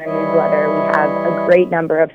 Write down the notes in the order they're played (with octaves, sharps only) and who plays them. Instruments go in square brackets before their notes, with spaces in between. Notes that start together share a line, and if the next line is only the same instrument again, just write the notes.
[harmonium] E3 G3 E4 C#5 D#5 E5